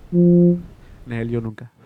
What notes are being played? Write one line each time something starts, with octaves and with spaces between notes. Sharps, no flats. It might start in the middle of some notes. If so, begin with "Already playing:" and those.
F3